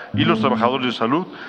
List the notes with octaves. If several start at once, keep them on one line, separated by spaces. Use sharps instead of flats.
G#2
A#2
A3